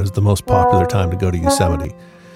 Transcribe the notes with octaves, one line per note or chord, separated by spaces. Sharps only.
B3
C#4